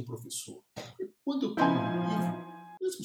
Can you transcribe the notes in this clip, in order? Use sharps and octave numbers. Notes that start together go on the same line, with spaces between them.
F3 B3 D#4 E4 G#5 C6 G6